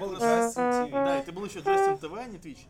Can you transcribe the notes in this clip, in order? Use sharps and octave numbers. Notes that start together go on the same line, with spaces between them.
A#3
B3
C#4
G4